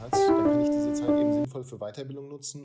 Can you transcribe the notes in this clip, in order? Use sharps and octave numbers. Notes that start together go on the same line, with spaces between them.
G4
E4
D4
D4